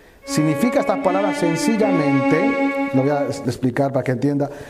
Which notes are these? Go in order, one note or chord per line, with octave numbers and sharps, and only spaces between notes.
C#4
D4
C#4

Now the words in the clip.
Significa esta palabra sencillamente, lo voy a explicar para que entienda,